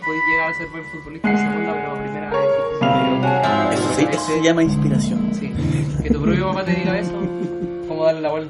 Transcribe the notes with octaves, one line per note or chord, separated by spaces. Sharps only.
B5
G#3 F#5 C7
A#4 C#5
C3 G3 F5 F7
F#4 G#4 C#5 G#5 A5
G#2 F3 C4 E5
D5
A#2
C6
D1 D3 G#3
F3 G#3 A#3
F2 B2 D3 E3
C#2 D#3
D2
F3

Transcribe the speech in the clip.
Podéis llegar a ser buen futbolista en segunda, pero a primera es difícil que Eh, llegue ahí. Eso, sí, eso se llama inspiración. Sí, que tu propio papá te diga eso, como darle la,